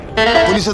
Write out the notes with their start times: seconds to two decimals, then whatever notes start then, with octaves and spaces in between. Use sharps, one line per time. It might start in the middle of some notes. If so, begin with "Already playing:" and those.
0.17 A3
0.26 A#3
0.35 E4